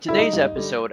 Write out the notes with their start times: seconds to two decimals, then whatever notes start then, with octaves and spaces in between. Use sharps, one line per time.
0.08 D3 G3 E4
0.18 D#4
0.33 G2
0.56 D3 G3